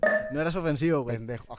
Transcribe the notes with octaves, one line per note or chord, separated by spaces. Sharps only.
D#5 A6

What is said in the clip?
No eres ofensivo, güey. Pendejo.